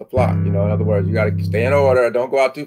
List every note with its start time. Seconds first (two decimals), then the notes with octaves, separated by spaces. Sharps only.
0.17 G2 E3